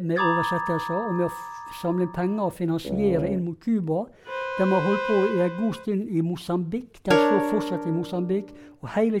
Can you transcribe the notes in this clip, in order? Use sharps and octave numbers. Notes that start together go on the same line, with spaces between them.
A#5 B5 D6 D#6 G#6 A6
C#2
B4 C5
D4 A#4 C#5